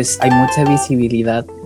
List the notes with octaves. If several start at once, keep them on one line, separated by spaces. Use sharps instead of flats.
G5
G4 A5
C5
G4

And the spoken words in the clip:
es- hay mucha visibilidad